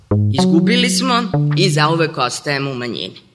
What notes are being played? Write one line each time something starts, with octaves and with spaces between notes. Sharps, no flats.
G#2
F#3
D3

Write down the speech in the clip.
Izgubili smo i zauvek ostajemo u manjini.